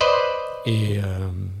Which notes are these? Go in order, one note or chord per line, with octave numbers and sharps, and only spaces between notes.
B4 C5 D5 D#5